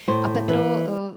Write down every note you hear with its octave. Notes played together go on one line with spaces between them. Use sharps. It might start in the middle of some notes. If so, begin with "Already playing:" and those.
A2 C5
E3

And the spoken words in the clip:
A Petro, eh,